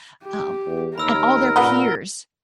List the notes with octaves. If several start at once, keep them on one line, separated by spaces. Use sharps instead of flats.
G4
E2
D#2 A#4 B5 E6 F6
A#2 C#3 B3 F#5 G7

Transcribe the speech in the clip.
Um, and all their peers